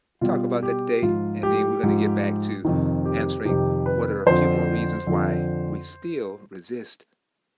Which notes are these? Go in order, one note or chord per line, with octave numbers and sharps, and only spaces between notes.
B2 G3 F4
G4
G#2 F3 F4
G4
G#2 F3
F2 C3 D#3
G4
F2 C3 D#3 G4
B4
F2 D3 F3 C5
F2 D3 F3